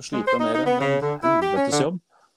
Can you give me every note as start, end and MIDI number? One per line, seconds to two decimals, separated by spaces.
0.13 0.22 56
0.28 0.35 72
0.40 0.54 63
0.55 0.66 63
0.66 0.79 59
0.80 0.98 49
1.02 1.15 50
1.23 1.39 64
1.42 1.56 67
1.56 1.67 61
1.72 1.82 50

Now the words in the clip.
Og slipe det ned igjen. En helvetes jobb.